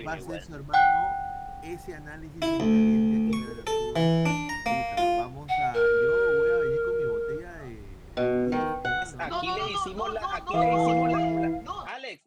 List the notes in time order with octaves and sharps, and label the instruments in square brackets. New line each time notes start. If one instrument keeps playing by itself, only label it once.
[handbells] F#5 G5 F#6
[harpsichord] E4
D2
C#6
A4
E3
D4
A#5
A#3
F4
[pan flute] F#5
A#4
[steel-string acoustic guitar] B2
D#3
F#5
[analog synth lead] E3 [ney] F5